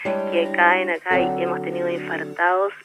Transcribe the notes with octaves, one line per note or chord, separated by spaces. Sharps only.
G3 G#3 D4 E4 C#5 G5
D3 F#3 C4 F#4 A4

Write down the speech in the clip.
que caen acá y hemos tenido infartados.